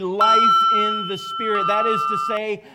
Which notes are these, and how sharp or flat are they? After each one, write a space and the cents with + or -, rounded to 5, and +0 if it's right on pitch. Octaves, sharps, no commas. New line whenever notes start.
E6 +30
D6 +40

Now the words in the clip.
life in the Spirit. That is to say,